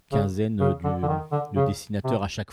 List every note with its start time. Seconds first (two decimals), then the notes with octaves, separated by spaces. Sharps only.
0.12 C#3
0.60 C#3
0.84 D3
1.03 D3
1.08 D#3
1.32 D3
1.57 C#3
2.05 C3